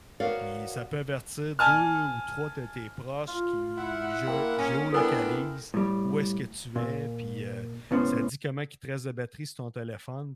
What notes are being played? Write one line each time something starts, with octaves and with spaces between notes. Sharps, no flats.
B3 F#4 A#4 C#5 D5 F5
G#5 A5 F6
F4
E4 F#5
A#3 G5
C#4 G#4 A#4
B3 D4 E4 A4 A#4 G5 G#5
A2 G3
A#2
C#2 A2 B3 C#4 C5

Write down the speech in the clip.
Puis ça peut avertir deux ou trois de tes proches qui gé- géolocalisent où est-ce que tu es. Puis euh, ça dit comment il te reste de batterie sur ton téléphone.